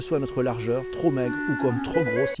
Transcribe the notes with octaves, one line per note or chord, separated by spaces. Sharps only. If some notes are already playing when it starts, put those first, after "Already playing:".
Already playing: F#4
D4
C#4
B3
C#4
B4
B4
C#5